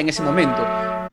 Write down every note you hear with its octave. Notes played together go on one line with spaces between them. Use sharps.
F#3 A3